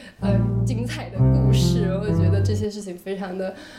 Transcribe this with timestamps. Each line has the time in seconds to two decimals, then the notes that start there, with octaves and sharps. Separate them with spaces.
0.21 A#1 A#2 G3
1.15 C2 C3
1.61 F3
2.07 G1 G2 E3